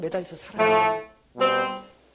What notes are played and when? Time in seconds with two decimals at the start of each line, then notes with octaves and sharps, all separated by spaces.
0.57 A2 F3 A3
1.37 B2 G3 C4